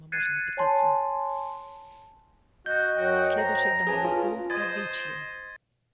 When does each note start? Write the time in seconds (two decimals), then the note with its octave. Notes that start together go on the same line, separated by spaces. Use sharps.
0.12 F#6 G#6 A6 C7 C#7 D#7
0.57 C#5 G#5 A5 C6
2.66 F#4 D#5 G6
2.96 F#2 F#3 F#4 G5
3.37 C5 A#5
3.87 C#4 G#4 B4 G#5 A5
4.05 F4
4.50 C5 D#5 G#6 A6